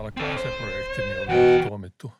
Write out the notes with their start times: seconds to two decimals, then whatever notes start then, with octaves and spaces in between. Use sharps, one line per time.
0.17 C4 A4
0.37 C5
1.29 B2 E3 F#5 G5